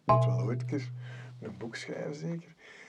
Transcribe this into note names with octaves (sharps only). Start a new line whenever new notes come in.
B2 E5 G#5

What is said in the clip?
moet wel ooit een keer een boek schrijven, zeker.